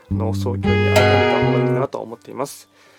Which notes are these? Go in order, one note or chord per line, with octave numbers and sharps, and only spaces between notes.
G2
G2 G3 G#4
B2 A#3
C3